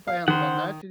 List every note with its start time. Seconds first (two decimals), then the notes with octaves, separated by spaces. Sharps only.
0.08 F5
0.28 D#3 C5 F#5